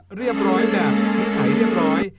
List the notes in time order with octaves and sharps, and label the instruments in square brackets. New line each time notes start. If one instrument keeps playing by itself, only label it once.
[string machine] G#3 A#3 C#4 G#4 A4